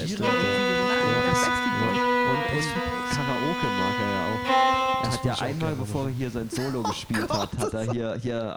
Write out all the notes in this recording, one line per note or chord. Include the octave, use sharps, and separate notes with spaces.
B3
B3
A#3
B3
C4